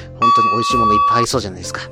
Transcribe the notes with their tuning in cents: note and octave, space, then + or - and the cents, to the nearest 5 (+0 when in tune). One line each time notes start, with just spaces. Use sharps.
C#6 +45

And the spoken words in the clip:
本当に美味しいものいっぱいありそうじゃないですか。